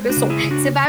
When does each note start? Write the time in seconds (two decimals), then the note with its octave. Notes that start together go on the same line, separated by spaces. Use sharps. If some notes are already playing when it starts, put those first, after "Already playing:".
Already playing: G#3
0.09 D4 F#4
0.17 C#3
0.30 E4 G#4
0.44 C#3
0.51 D4 F#4